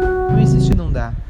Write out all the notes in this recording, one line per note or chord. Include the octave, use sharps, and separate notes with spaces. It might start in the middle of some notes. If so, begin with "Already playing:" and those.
Already playing: F#4
C3 D#3 F#3